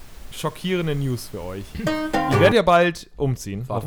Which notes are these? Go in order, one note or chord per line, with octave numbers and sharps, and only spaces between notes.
D#4
D#2 C4 F5
D#2 G#2 G4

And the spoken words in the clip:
schockierende News für euch. Ich werde ja bald umziehen, Vater.